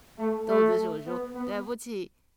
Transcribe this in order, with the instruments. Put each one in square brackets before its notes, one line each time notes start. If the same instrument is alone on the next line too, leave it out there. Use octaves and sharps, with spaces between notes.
[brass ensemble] A3
A3
B3
B3